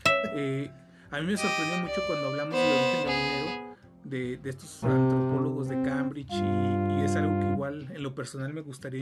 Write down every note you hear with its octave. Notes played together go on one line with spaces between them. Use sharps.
E5
G4 D#5
D5
B3 C5
B3 G#4
C3
C4
G2 F4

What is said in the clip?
Eh, a mí me sorprendió mucho cuando hablamos del origen del dinero, de, estos antropólogos de Cambridge, y, es algo que igual en lo personal me gustaría